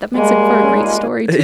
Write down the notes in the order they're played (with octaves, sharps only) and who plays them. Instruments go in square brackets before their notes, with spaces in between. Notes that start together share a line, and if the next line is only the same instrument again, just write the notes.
[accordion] G3 A#3 [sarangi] G#3
[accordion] C#4
D#4
F4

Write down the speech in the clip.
That makes it for a great story, too.